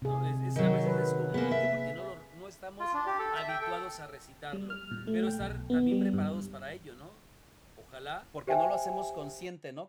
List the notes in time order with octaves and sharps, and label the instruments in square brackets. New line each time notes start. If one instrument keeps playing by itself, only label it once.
[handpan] C3 G#4
[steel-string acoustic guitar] D#3 F#3
[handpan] B4
[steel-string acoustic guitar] A#3 B3 [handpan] G#4
[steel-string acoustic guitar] E5
[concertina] F4
D4
G4
A4
E5
G5
A4
[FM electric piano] G3
F6
A#2
A3
G5
B1
B3
G3
G2
[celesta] G4 C5 E5 G5 G#5